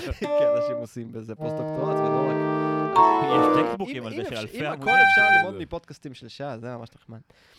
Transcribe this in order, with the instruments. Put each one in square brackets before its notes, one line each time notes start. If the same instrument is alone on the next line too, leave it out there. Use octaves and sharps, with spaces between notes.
[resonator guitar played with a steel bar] D4
[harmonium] D#3
[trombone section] A3 G4
[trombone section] A2 E4 [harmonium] F#4 A4 [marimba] A#5 C#6
[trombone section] F2 A#2 [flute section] D#4 B4 D6
[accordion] G5